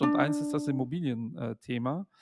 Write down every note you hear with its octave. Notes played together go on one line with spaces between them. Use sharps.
D4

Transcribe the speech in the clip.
Und eins ist das Immobilienthema.